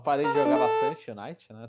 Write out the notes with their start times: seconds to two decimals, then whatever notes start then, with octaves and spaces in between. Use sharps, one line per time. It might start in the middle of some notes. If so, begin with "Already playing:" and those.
0.24 A#4
0.35 A4
0.45 D4
0.56 A4